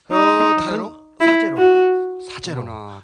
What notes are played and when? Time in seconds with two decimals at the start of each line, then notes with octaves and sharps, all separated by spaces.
0.12 D#4
1.21 E4
1.58 F#4